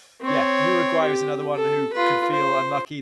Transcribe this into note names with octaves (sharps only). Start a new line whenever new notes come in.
C4 C#5
G4
A4
F4 B4
C5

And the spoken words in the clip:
yeah, Uruguay was another one who could feel unlucky.